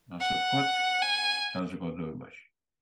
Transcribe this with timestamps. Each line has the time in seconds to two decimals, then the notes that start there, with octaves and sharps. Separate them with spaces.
0.20 F#5
1.02 G#5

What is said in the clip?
ასე ვთქვათ საზოგადოებაში.